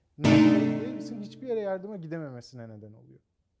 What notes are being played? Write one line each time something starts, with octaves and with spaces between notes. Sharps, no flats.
G#2 C3 A3 D4 D#4